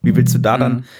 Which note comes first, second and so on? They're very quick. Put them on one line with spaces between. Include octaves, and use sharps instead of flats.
F3 G3 E3 B2